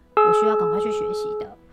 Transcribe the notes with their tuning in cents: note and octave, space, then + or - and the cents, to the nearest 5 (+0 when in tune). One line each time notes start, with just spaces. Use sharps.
G#4 +35 E6 +0